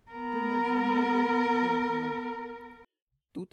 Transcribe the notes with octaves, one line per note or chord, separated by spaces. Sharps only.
B3 A#4